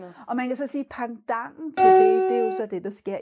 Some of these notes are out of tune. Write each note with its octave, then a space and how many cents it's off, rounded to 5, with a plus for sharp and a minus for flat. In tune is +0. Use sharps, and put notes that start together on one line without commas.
F#4 +30